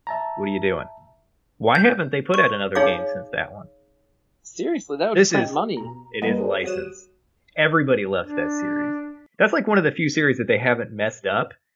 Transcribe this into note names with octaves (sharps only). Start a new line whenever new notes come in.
E5 A5 A#5
G6
C#6
D#4 G#4 C#5 F5 D6
D#4 G4
B2 A#5
G3 A#3 A#4 B4 D#5 F#5
D4 G#4 A#4 C5
G3 F#4 C#5 D#6 F#6 E7
D4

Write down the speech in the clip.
What are you doing? Why haven't they put out another game since that one? Seriously, that would This spend is- money. It is licensed. Everybody loves that series. That's like one of the few series that they haven't messed up.